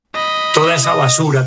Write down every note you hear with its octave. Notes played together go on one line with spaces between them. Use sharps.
D#5 B5
D#5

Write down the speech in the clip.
toda esa basura,